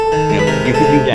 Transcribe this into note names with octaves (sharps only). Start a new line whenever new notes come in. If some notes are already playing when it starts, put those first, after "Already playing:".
Already playing: A4
D#3
G#3
B4
C3 A#4
G#3
A4
C3